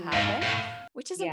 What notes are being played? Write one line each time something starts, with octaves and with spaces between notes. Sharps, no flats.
G#2 F5
A2